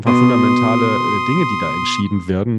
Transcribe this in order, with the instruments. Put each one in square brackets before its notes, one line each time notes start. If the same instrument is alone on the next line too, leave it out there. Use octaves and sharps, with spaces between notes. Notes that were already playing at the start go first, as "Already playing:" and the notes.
[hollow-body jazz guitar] B2 [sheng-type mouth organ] C6 D#6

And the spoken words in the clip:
paar fundamentale äh, Dinge, die da entschieden werden.